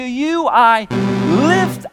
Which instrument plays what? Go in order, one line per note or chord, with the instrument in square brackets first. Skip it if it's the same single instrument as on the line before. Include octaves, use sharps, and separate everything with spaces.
[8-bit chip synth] B2 G3